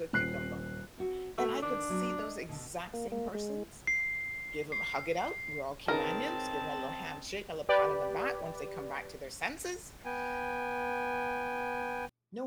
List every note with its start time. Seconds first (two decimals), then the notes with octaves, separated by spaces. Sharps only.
0.13 D#1 F#6 C7
0.98 C4 F#4
1.38 A3 F#4
1.62 D#3 D4
1.89 F#3 B3 C4
2.18 D#5
2.49 B2 D3
2.94 A#3
3.12 A#3
3.35 G#3
3.87 C7
4.72 C7
5.88 C#3 C4 D#4 A#4 B4 A5
7.69 G4 B4 D5
10.05 B3 G5 G#5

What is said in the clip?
a cucumber. And I could see those exact same persons give them hug it out. We're all Caymanians. Give them a little handshake, a little pat on the back once they come back to their senses. No